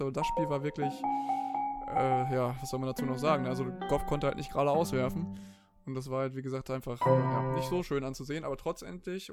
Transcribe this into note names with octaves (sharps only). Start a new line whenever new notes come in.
A#5
C5
C#4
G#5
G5
G#5
G5
G5
B3
F#3
G4
G2
C3 B5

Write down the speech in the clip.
aber das Spiel war wirklich, äh, ja, was soll man dazu noch sagen? Also Goff konnte halt nicht gerade auswerfen. Und das war halt, wie gesagt, einfach, äh, ja, nicht so schön anzusehen, aber trotzdendlich,